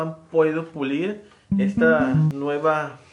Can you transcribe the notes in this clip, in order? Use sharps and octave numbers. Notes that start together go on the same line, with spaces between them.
G3
A#3
C4
D#3